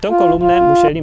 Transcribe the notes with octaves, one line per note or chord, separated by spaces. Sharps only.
F4
F4